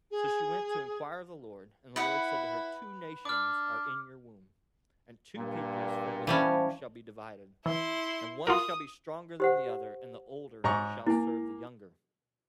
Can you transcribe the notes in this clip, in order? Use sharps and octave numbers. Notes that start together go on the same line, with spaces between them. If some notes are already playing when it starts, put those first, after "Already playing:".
G#4
E4 B4 F#5
D4 D6 F6
G2 A#2
E3 G3 C#4 C5 F5 A5
E3 E4 C6
F4 F#4 A#4 D#6
G4 C5 F#5
G#2 A#5 C#6
A#3 E4 G#5